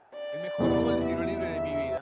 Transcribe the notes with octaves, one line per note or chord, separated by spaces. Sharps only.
D5
F#1 E2 C3 E3 B3
E5